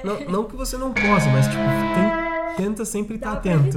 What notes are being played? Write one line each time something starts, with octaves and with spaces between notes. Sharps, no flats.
G#2 G#6 C#7 D7
E4 E5